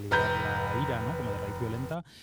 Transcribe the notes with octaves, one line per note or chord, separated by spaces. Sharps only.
F1 B4 A#5 G6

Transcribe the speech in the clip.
liberar la ira, ¿no? como de raíz violenta,